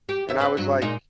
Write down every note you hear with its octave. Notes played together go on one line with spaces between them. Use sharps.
G4
D#2 E5
C4 B4
G2 F#3
A#2 G#3 D#4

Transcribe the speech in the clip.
And I was like,